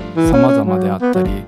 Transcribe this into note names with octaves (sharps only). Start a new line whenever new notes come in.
E3
C#4
C#4
F#3
B3
F#3